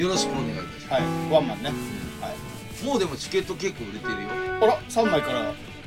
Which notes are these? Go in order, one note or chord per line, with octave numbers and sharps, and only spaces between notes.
G#3 A#3 C4 D4 G#4 C#5
D#2 F7
E6
E3 C4 F#4
D2 B2
F#4
D4